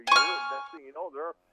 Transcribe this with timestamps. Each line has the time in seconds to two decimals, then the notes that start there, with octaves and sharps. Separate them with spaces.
0.07 G#5
0.12 C#6
0.16 F6